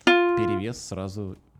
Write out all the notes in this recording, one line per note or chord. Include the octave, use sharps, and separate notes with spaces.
F4